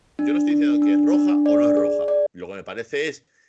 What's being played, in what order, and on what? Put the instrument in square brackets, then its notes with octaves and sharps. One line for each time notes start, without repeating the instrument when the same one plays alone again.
[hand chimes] D4
D4
D4
D4
D5
G#4
D5